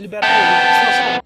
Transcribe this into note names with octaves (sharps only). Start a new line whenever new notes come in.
F2 B3 G5 A5